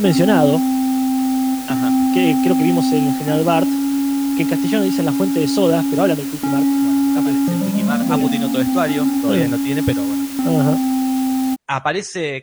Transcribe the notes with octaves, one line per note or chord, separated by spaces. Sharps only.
C#4
C4
C4
C#4
C#4
C#4
F3
G3
G#3
A#3
C4
A#3
C#4
C4
C#4
C4
C#4
C4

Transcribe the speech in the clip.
mencionado, Ajá. que creo que vimos en el General Bart, que en castellano dicen la fuente de sodas, pero hablan del Quickie Mart. Bueno, acá aparece el Quickie Mart. Muy Apu tiene otro vestuario, todavía no tiene, pero bueno. Ajá. Aparece